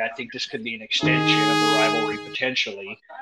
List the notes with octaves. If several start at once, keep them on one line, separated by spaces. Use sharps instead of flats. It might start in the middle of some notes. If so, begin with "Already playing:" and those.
D#3 G#4 C7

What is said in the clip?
I think this could be an extension of the rivalry potentially.